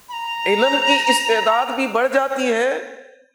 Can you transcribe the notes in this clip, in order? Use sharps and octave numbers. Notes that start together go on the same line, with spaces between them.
B5
A#5